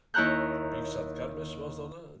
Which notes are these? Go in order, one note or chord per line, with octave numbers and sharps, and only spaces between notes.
D#2 E4 C#5 A#5 F#6 G6